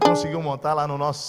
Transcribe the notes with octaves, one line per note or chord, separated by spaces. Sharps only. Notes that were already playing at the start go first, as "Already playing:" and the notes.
D4 G#4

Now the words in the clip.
conseguiu montar lá no nosso